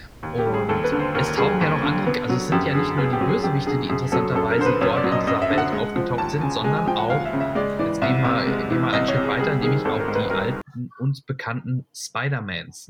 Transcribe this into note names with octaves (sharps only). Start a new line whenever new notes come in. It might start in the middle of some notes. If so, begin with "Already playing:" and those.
D#2
G4
G3
G#4
D#2 A4
B4
D3
C5
D#2 A#4
G3 G#4
D#2
D3
B3
F#3
F#2 G4
D3 G#4
B3 G#4
G4
F#3
G#4
F#2 G4
D3 G#4
F#2 G#4
F#3 A4
F#2 A4
A#4
D3 C5
B4
F#2 C#5
D5
F#3
D#5
F#2 D#5
E5
D3
F#5
G#3
F3
D#2 A5
C#3 G#5
G#3 G#5
G#5
F3 G5
F#5
D#2 F5
E5
C#3
E5
G#3 D5
E3 D5
C2 E5
C3
G#3
E3
C2 D#5
C#5
C3
G#4
G3 G#4
D#3 G#4
G#1 A4
A#4
G#2
B4
G3 A#4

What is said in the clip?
Und es tauchen ja noch andere, also es sind ja nicht nur die Bösewichte, die interessanterweise dort in dieser Welt aufgetaucht sind, sondern auch, jetzt gehen wir, gehen wir einen Schritt weiter, nämlich auch die alten, uns bekannten Spider-Mans,